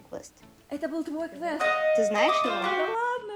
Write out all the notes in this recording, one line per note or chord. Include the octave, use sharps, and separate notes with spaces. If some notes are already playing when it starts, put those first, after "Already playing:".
D#5 F5 F#5 D#6
D#5 E5
D6 D#6
F4 C5 F5
F#4 G4 D6